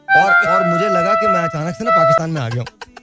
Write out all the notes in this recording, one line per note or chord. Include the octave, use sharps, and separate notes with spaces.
G5
F5
E5
E5